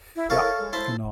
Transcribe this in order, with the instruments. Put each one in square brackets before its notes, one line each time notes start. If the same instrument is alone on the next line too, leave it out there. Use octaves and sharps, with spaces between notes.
[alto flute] E4
[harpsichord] A4 C#5 F5 [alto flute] A#4
[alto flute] G#3
[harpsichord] E4 A5 C6 [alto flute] C5